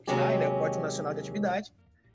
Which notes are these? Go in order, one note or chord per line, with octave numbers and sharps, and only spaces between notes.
D#2 C3 F#3 G#3 C#4 G4